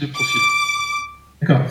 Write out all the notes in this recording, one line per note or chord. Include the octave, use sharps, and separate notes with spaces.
D6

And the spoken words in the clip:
de profil. D'accord,